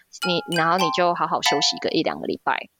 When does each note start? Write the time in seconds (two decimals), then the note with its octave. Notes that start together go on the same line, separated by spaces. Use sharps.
0.22 G#5 F6 F#7
0.52 G6 D#7 F#7
0.79 G5 A5 C6
1.45 F5 F#5 A5 B5 A6 B6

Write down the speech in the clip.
你然后你就好好休息一个一两个礼拜。